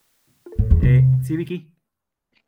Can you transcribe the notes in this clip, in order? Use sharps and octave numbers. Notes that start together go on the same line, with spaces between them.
A2
E2
C3